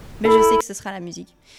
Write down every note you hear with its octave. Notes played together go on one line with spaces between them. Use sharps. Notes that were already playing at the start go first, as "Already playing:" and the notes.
E4 A4